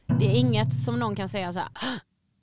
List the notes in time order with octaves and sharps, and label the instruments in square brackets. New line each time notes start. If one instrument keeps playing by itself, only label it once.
[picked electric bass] A2 C3 E3 A#3